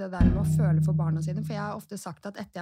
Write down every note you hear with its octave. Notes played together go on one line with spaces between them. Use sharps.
F#2 D#3